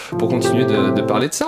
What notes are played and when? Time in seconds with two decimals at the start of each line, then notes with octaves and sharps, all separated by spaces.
0.12 A2 C3 F3
0.44 G4
0.77 C4